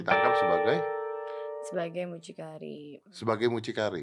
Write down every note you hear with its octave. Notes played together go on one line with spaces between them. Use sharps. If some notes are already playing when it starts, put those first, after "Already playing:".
A4 A#4 D5 G5